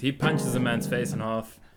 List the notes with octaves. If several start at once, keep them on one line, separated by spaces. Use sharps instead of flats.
D2 G2 C3 F3 G#3 A#3